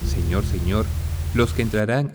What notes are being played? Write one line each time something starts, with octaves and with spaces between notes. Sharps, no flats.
E1 C#2